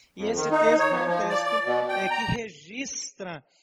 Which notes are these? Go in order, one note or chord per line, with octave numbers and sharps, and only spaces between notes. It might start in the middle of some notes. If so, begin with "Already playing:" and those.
F2
D#3
D#4
C#5
F3
F3
D5
D5
B2
G5
A#5